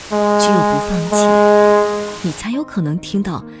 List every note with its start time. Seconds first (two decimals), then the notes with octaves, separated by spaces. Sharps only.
0.13 G#3
1.13 G#3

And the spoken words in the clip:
只有不放弃，你才有可能听到